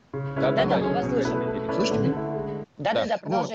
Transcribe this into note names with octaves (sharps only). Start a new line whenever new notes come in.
C#3
G#3 C#4 E4 B4
F#3
C#4 G#4 C#5
B2
A3 E4 B4
A3
C#4 E4 B4 D5
D3
A3 E4
G#3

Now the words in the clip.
Да-да, мы вас слышим. Слышите меня? Да-да-да, продолжайте.